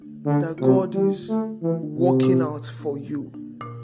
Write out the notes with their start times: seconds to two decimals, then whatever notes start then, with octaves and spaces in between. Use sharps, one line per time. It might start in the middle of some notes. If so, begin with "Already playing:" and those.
0.26 D3
0.61 C3
0.94 G3
1.29 A3
1.62 E3
1.97 C3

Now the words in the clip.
that God is working out for you.